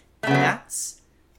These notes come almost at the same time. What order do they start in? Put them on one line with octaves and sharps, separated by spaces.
A3 C#3 B3 F#3